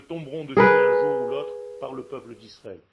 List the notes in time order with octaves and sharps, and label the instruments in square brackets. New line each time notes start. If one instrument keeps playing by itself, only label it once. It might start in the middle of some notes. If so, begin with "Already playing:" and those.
[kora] G#4 A#4 B4